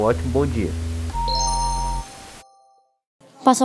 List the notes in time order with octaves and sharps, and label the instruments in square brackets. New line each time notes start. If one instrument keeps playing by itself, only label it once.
[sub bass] E2
[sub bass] F1 [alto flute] A#5